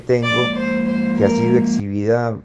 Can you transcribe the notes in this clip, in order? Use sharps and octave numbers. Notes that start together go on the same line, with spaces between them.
G#2 F3 A#3 D5
C5
C5
A#4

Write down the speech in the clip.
tengo que ha sido exhibida